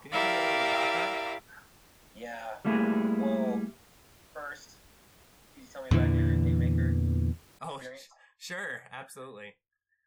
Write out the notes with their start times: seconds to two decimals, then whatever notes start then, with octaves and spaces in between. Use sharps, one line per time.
0.12 E4 G4 A#4 D5 E5 F5
2.65 G3 A3 A#3 E4 G4 G#4
5.91 E2 A#2 D3 E3